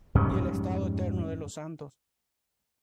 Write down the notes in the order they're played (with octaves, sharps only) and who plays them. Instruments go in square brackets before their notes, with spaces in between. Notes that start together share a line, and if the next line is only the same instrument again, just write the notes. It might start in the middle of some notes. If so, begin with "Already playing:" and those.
[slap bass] F2 G#2 G3 C#4